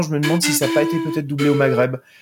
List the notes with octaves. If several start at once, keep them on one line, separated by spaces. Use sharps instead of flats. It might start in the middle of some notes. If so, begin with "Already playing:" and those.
E4
D4
E4
A4